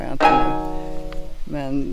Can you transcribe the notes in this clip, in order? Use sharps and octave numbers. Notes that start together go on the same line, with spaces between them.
D#3 F#3 G#5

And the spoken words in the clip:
jag inte nu. Men